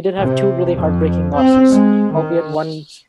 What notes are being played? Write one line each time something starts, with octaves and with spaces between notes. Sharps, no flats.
C3
F2
C4
G#3
D#3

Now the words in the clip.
did have two really heartbreaking losses, albeit one